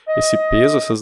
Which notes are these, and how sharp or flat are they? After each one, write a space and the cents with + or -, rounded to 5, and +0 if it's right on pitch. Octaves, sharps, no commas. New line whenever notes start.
D#5 +15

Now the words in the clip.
esse peso, essas